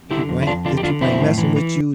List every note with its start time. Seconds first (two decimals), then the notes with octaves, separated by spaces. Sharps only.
0.11 D3 E4 G4
0.29 F2
0.42 E4
0.47 F2 D4 F4
0.65 D3 D4 F4
0.77 G4
0.83 D3 D4 F4
1.01 F2 C4 E4
1.20 A2
1.38 E3
1.56 E3